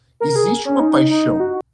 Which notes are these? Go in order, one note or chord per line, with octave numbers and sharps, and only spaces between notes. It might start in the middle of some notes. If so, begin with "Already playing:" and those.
A#4
G#4
C#4
D#4
D#4
D#4
F#4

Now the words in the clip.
existe uma paixão,